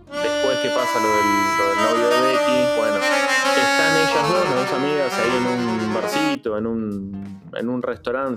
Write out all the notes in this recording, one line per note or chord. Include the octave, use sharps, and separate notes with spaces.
D4
E4
D#4
D4
D#4
D#4
D4
C4
C#4
C4
C#4
A#3
A3
G3
F#3
G3
F#3
G3
F3
F#3
F#3
F3
F#3
F3
F#3
G#3
C#4